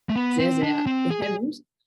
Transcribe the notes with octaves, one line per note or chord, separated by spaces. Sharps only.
A3
B3
C4
D4
C4
G#4
G#4